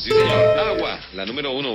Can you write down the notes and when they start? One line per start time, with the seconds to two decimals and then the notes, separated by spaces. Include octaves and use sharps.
0.10 A4
0.20 C4
0.29 D#5